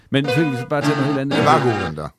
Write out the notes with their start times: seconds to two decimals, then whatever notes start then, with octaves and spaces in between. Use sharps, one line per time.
0.24 A#3 B4
0.81 A2 C#3 A3
1.31 E2 G2 C#4
1.46 A2 B3